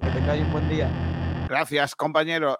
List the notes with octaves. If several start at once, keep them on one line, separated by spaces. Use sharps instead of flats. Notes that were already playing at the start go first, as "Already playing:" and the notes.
F1 E2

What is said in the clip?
Que tengáis un buen día. Gracias, compañero.